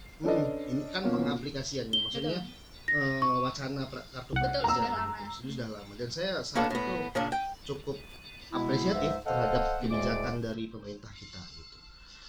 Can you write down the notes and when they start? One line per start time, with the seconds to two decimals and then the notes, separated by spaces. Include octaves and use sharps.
0.24 C#4 D4 A4 B4 D5 D#5
1.04 B2 A#3 C#4 F4
1.93 G7
2.88 A#6
3.22 C#6
4.33 C2 F#5
4.64 A#5 E6
6.55 A#3 B3 C#4 D4 F#4 A4
6.70 A2 B3
7.15 A#2 C#3 C#4 D4
7.32 G5
8.53 B2 G#3 B3 E4
8.92 C#2 G#2 E5
9.26 A4 C5 D#5 F5 F#5
9.90 D2 A2 G#3 G#4 D5 D6